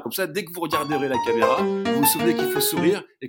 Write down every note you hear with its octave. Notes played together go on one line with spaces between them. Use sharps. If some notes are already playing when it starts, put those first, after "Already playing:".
C#6
G5
A#5
A#4
C5
G3
A#3
A5
A#3
F#4
G#4
F3